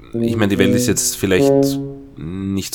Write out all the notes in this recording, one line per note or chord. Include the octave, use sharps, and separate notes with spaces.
A#2
B2
C#3